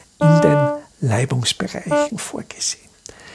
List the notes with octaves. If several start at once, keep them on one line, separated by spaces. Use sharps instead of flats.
D4
D4